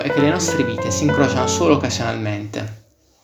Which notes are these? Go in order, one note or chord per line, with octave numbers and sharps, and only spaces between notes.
B4
F#2 A4
E3
B4
E3
C5
F#2
A3 B4
F#2
A4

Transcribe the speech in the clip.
è che le nostre vite si incrociano solo occasionalmente,